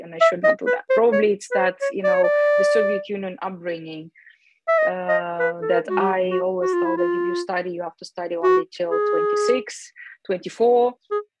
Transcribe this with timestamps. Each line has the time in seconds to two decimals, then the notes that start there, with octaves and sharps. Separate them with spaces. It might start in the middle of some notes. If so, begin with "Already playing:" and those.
0.21 E5
0.44 D#5
0.67 B4
0.90 C5
1.12 C#5
1.51 B4
1.58 C5
1.81 C#5
2.04 D5
2.15 C#5
2.24 D5
4.68 E5
4.78 D#5
5.09 D#5
5.39 B4
5.62 A4
5.70 A#4
5.90 F#4
6.00 G4
6.31 F#4
6.61 F#4
6.73 F4
6.85 E4
6.97 F4
8.44 F#4
8.90 G#4
11.11 G#4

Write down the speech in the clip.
and I should not do that. Probably it's that, you know, the Soviet Union upbringing uh, that mm. I always thought that if you study, you have to study only till 26, 24